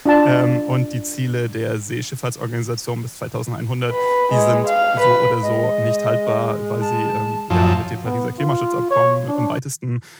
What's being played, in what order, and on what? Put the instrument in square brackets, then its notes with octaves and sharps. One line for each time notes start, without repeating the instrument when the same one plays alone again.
[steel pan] D4 F4 A5
[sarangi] B4
G#3
F5
B4
[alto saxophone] G#3 [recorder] D#5
[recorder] A5
[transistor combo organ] F#2 F3 [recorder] A5
[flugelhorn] B3
F4
C#5
D4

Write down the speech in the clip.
Ähm, und die Ziele der Seeschifffahrtsorganisation bis 2100, die sind so oder so nicht haltbar, weil sie ähm, ja mit dem Pariser Klimaschutzabkommen im weitesten,